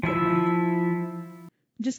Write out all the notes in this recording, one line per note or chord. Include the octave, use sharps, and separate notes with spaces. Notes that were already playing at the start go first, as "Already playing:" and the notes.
F3 E4 E5